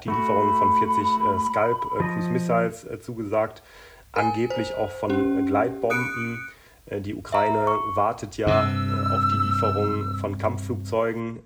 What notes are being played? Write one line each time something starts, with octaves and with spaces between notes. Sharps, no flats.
A3 F#4 B5
F3 D#5
A#4 G#5
C5
C#4 G4
D#6 F#6 C#7 D7
E5 A#5
C#6
G2 C3 E6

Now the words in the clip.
die Lieferung von 40 äh, Scalp äh, Cruise Missiles äh, zugesagt angeblich auch von äh, Gleitbomben. Äh, die Ukraine wartet ja äh, auf die Lieferung von Kampfflugzeugen,